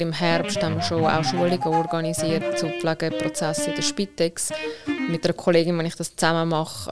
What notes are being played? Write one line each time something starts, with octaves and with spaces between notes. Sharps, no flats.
D#5
C4 D5
G#3
G3 D#5
G#2
G2 F5
A#2
G#2 G5
D3
C3 G5
G5
F5
G#5
G#5
F5
D#5
D#3 D#5
G3
F4 D5
F4
F4
D#4 C5
D5
D4
D#4 D#5
A#4
D4 F4
C4 D#4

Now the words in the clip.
Im Herbst haben wir schon auch Schulungen organisiert zu Pflegeprozessen in der Spitex mit einer Kollegin, wenn ich das zusammen mache.